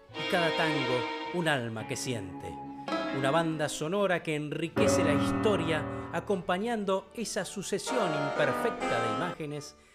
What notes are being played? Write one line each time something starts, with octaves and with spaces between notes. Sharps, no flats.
C4 D#4 E4 A#4
C#2 C#3 G#5
G3 C#4 D#4 E4
C4
D#1 G2 C#4
F#3 G#3 D4 F4 A#4 D#5
D3 D#3 F3 G3 B3
F3 G#3 A#3 C4